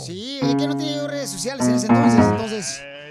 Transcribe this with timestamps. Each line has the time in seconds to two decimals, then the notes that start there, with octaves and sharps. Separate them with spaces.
0.42 C#3
1.60 B2
1.89 A#2
2.03 A#2
2.18 G#2